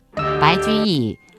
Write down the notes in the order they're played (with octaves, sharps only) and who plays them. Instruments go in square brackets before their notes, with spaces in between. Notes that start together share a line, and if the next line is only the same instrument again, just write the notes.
[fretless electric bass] D2 [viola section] D3 G4 [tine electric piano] D#5 E6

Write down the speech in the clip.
白居易